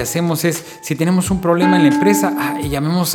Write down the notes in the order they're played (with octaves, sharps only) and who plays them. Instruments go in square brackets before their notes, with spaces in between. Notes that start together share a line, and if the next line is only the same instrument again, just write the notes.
[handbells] D4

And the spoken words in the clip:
hacemos es, si tenemos un problema en la empresa, ah, llamemos